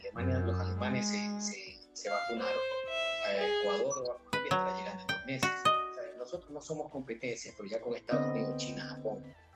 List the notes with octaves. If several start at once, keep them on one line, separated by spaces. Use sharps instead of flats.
F#2
G#3
F5
C5
E5
G#4
B4
F#3
G5
F#4
D#5
D3 B3 C4 B4 D#5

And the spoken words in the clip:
Alemania los alemanes se, se, se vacunaron, Ecuador o a Colombia estará llegando en dos meses. O sea, nosotros no somos competencia, pero ya con Estados Unidos, China, Japón,